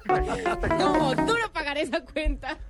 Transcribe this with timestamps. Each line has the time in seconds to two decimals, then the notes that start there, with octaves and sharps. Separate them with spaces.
0.09 D3 F#4
0.28 F#2
0.46 F#3 F4
0.64 D#2
0.71 E4
0.82 F#3 D4
0.94 D#4
1.00 D#2
1.18 F#2 D#4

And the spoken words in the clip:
como duro pagar esa cuenta.